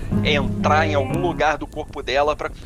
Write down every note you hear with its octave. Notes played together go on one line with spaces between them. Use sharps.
G#2 F3 G#3
G2 G3
C4
C#2 C#3 F3 C#4